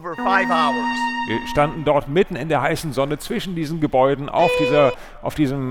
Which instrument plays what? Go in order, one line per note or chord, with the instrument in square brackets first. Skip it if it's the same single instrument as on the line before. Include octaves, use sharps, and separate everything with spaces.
[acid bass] B3 [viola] A#5
[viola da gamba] B4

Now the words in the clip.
Wir standen dort mitten in der heißen Sonne zwischen diesen Gebäuden auf, dieser, auf diesem